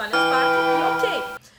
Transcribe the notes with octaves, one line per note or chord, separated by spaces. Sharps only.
E3 B4 G5 F6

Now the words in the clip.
Allianz Parque e ok.